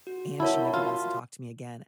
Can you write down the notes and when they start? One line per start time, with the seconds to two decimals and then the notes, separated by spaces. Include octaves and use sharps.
0.07 F#4
0.40 E4 A#4 C#5 F#5 A5
0.74 F4 F#4